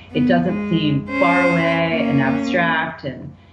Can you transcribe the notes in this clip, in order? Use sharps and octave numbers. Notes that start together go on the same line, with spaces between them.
B3
G#3
C#4 C5
A#3 C#4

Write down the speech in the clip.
It doesn't seem far away and abstract and,